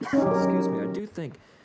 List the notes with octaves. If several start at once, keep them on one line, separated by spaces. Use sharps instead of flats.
F#3 C#4 D#4 G4 A#4